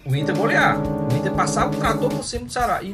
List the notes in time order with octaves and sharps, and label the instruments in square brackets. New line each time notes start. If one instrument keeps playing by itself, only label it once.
[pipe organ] D3 D#3 G#3 C#4 D4